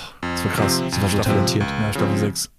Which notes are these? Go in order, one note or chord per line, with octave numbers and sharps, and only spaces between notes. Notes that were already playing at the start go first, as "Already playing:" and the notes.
F2
C3 F3 C4
F2
C3 F3 C4
C#2
C#3 F3 C4